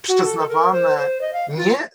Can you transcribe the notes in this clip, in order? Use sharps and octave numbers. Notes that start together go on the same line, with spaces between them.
F#4
A4
A4
A#4
C5
C5
D#5
F5
F4